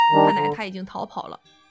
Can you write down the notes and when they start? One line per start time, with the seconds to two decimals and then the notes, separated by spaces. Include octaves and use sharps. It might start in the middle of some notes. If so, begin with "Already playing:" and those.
Already playing: A#5
0.11 D#3 G3 D4
0.35 D3